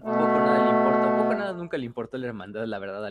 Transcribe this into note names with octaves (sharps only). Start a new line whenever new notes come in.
B2 A3